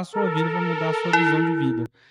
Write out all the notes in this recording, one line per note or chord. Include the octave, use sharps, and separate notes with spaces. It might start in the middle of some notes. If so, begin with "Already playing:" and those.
A4 A#4
E4